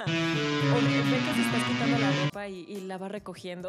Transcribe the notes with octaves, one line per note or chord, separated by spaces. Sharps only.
E3
D3
C#3
C#3
C#3
C#3
B2
A#2
B2
B2
C#3
C#3
D3